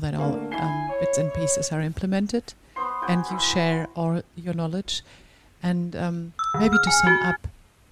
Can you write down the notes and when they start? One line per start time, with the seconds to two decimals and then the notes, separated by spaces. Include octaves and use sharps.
0.17 D3 A3 A#3
0.51 E4 G#5 C7 G7
0.89 C#5
1.28 C#5
2.76 B3 C5 C6
3.02 F#4 G5 G#5
3.26 E4 C5 B5
6.39 E6
6.54 D#3
6.73 F6
6.87 G#5
7.07 F#4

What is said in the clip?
that all um, bits and pieces are implemented and you share all your knowledge. And um, maybe to sum up